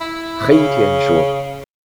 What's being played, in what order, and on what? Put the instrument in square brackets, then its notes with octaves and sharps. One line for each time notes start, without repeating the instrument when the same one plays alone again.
[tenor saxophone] E4
C#3